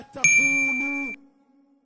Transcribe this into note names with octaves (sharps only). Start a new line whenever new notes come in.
D7